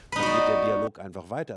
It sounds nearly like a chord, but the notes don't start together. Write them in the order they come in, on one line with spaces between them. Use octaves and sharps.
B4 D#4 B3 F#4 D5